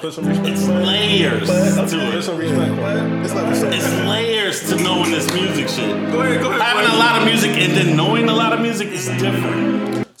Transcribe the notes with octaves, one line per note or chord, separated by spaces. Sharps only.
G2 E3 G3
A2 E3 A3 C4
G#2 E3 G#3 C4 D#4
D3 F3 A#3 D#4
B2 G#3 C4 E4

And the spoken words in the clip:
put some respect It's on layers But, to okay. it. Put some respect Yeah. on it. It's level set. It's layers to knowing this music shit. Mm-hmm. Go ahead. Go ahead. Having Blaze. a lot of music and then knowing a lot of music is mm-hmm. different.